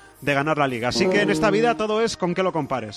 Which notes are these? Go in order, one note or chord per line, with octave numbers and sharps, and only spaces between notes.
A#2
F#3
D#3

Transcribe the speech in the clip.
de ganar la liga. Así que en esta vida todo es con qué lo compares.